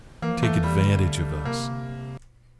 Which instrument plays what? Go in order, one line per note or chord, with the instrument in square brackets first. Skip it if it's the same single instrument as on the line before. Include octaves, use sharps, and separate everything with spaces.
[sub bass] E3 [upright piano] A#3
[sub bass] F3
[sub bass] E3 [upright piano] A3
[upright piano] G3
[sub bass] D3
[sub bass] C3 [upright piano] A#3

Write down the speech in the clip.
take advantage of us.